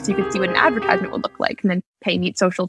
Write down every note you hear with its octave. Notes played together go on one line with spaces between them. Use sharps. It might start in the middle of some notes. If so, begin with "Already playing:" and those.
Already playing: C#2 C3 D#3
G4
G#4
C5
G#4
G#4
G4